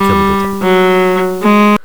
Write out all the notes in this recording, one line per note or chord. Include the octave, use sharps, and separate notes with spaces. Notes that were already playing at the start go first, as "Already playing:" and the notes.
Already playing: G3
F#3
G#3